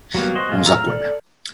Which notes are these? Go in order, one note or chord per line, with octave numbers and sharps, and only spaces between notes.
F#3 G3 A#3 B3
F#4 C5 D#5
G#3 F4
A#5 E6 F6
A4 D5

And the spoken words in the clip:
Vamos acordar.